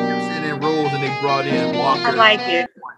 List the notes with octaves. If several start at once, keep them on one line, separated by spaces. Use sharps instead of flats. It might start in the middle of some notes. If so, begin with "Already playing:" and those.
Already playing: B2 F#3 A#3 D4 G4
G4
G4
G#4
F4
C3 F3 A#3 D#4
D4
F4
B3
B3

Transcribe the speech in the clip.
Gibson in Rose, and they brought in Walker. I like it.